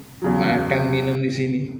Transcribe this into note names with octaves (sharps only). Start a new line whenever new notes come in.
E2 C#3 F#3